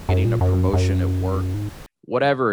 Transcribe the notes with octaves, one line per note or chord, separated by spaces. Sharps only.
F#2
A#2
F#2
F#2
F2
F#2
G#2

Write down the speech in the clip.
getting a promotion at work, whatever